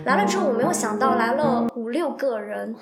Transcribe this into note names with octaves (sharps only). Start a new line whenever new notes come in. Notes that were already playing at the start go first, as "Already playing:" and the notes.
Already playing: D#3
G3
A#3 F4
G#3
D#3 G#3
A#3
F4
D#3 A#3